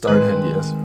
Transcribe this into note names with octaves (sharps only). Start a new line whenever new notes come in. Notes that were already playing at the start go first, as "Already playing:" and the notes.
D#3 G#3 C4 B4